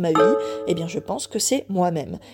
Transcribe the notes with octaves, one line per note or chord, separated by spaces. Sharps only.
D#4 A4 C#5 E6